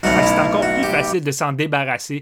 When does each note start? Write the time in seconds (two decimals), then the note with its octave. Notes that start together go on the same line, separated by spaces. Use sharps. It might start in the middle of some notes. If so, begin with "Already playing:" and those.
0.03 B1 B2 A3 C#4 F#4
0.23 E4
0.62 F#4
0.83 G4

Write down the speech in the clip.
Fait que c'est encore plus facile de s'en débarrasser.